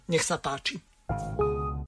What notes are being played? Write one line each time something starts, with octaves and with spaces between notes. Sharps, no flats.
G#1 A2 C#3 F5
C#2 B2 D3 G#4 D#6